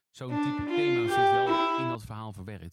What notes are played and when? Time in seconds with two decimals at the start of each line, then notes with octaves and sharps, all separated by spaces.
0.30 D4
0.69 F4
1.08 G4
1.47 E4